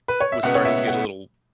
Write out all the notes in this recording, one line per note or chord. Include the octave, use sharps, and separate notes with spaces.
B4
C#5
E5
C#2 B2 B3 F#5
C#5
E5
F#5